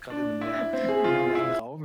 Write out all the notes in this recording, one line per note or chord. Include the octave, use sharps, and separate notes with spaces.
D4
E4
C4
G#4
F4
F4
E4